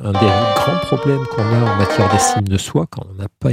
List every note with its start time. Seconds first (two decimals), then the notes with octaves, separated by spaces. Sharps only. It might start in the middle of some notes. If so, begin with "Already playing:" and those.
0.14 C4 D5
0.28 B3
0.41 C4
0.56 C#4
0.98 A#4
1.38 D4
1.52 D#4
1.66 C#4
1.79 D4 A#4
1.90 D#4
2.01 C#4
2.10 C4
2.21 B3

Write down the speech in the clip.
Un des grands problèmes qu'on a en matière d'estime de soi, quand on n'a pas